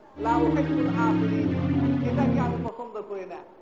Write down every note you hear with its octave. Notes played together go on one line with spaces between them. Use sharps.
D#2 D#3 D4 E4
C#4 D#4
A2 F3 C#4 D#4
F#2 C#3 F3 C4 D4
B3 C#4
F2 C3 E3 A#3 C4